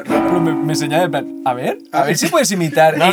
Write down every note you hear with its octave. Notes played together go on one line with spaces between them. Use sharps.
C#4 E4 D#5 F#5 G5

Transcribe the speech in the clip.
Pero me, me señala en plan, a ver, a ver si puedes imitar No, no,